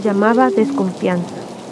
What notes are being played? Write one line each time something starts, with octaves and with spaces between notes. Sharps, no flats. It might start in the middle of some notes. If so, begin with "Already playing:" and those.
G4
A4
G4
C#4